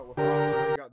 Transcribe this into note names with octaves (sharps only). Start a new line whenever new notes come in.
D3 G4 A#4